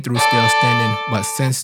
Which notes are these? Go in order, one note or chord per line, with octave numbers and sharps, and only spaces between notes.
A4 D5